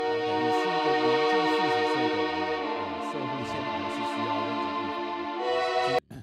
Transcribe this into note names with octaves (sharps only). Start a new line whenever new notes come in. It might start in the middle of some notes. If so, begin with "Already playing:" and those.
Already playing: D#4 F#4 A#4
A3 D4 F4
F#4 B4 E5